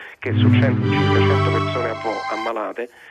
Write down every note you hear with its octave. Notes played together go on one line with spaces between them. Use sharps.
G#2 B2
G2 D3 G4 B5 D6 G6
E5 C#6 E6
G5 C6